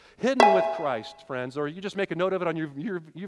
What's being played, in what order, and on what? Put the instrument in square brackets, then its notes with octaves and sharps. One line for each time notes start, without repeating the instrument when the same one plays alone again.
[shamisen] E5 G#5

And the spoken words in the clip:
Hidden with Christ, friends, or you just make a note of it on your, your